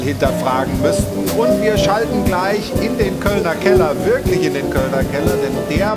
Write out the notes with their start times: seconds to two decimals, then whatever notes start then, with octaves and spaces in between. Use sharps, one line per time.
0.18 A2 F#3 B3 D#5
0.49 A2 F#3 A3 C#4
0.80 C3 D#3 G#3 D5
1.12 D2 D3 G3 B3 D4
1.43 D2 C3 E3 G3 D#5
1.74 D2 C3 E3 G3 D5
2.06 D#2 D3 G3 B3
2.38 E2 C3 F3 A#3
2.68 D2 D3 F#3 B3 C5
2.99 F2 C#3 E3 A3 B4
3.30 E2 B2 G#3 A4
3.62 B2 G#3 C4 F#4
3.94 D#2 D#3 F#3
4.24 E2 C3 D#3 G3 F#4
4.56 F2 D3 F3
4.87 F2 D3 G3 C4
5.18 F2 C3 D#3 G#4
5.50 F2 C3 E3 A3